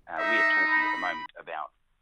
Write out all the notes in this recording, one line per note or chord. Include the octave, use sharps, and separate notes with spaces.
D#4 E5
B5